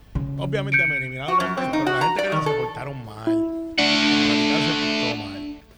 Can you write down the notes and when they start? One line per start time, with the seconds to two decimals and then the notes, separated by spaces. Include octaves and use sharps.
0.15 C#3
0.72 G6 C#7 D7
1.28 F#4
1.40 F#2
1.57 C4
1.73 D#4
1.86 F#4
2.01 A#5
2.19 D5
2.32 D#3
2.46 A4
3.27 E4
3.78 A3 D4 F#5